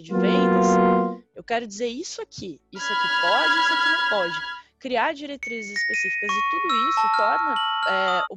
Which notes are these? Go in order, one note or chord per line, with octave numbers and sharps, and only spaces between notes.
F#3 A#3 B3 F4
B5 F6 G#6
C#7
A#6
D#7
C#6
E6
A5
F6
F#7
F6
D#6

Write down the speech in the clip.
de vendas, eu quero dizer isso aqui, isso aqui pode, isso aqui não pode. Criar diretrizes específicas e tudo isso torna é, o